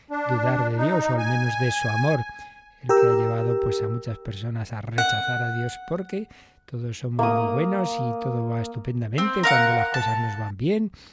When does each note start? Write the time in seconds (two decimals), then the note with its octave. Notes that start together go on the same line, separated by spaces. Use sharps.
0.11 D4
0.77 D#4
1.18 G#5
2.89 G4 A#4 E6
4.98 F#5
7.19 A#3 D#6
9.18 C4
9.43 A#4 F5 F#5
9.94 A5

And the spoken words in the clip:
dudar de Dios o al menos de su amor el que ha llevado pues a muchas personas a rechazar a Dios porque todos somos muy buenos y todo va estupendamente cuando las cosas nos van bien.